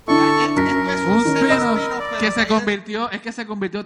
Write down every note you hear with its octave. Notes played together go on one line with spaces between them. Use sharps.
D3 D4 E4 A4 C#6
F#2 A#4 B6
D#3 C#4
D#5 B5 E6
D5